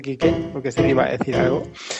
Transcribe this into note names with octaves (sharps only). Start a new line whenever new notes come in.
C2 C3 E3 A#4
C2 C3 E3
D2 C#3 F3 F4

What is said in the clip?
Quique, porque sé que iba a decir algo.